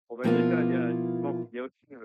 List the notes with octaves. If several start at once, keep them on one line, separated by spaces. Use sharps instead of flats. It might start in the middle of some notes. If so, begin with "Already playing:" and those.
B2 F3 A#3 B3 E4 F4